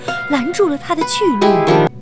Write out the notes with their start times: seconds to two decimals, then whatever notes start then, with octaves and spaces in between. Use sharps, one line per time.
0.08 F5
1.01 B4
1.41 G#3 E4 G4 B4
1.67 D#3 F3 G3 D4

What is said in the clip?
拦住了他的去路，